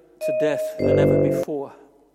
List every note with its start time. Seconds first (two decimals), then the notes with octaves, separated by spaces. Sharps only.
0.21 D#5
0.79 G1 C5 E5